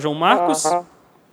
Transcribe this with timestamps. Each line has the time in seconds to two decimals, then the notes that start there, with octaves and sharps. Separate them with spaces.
0.29 G#3
0.38 F3
0.47 D#3
0.64 D#3
0.70 F3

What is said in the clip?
João Marcos,